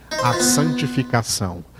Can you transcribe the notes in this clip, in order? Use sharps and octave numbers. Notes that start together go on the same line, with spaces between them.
D#4
C5
B4
F4
B3